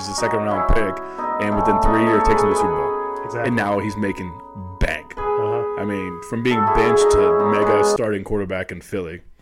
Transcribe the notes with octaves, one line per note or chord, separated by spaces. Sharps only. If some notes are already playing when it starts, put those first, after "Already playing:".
Already playing: C#4
D#4 F#4
C#4 E4
B3 D#4
A3 C#4
B3 D#4
A4 C#5
G#4 B4
G#4 B4
G#4 B4
F#4 A4
E4 G#4
E4 G#4
D#4 F#4
C#4 E4
B3 D#4
G#3 B3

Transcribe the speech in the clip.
He's a second round pick, and within three years takes him to the Super Bowl. Exactly. And now he's making bank. Uh huh. I mean, from being benched to mega starting quarterback in Philly,